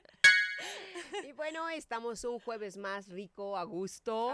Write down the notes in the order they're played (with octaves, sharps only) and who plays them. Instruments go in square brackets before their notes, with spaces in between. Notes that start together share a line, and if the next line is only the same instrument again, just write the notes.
[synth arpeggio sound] F#6 G#6 A#6 C7 C#7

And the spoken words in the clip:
Y bueno, estamos un jueves más rico, a gusto.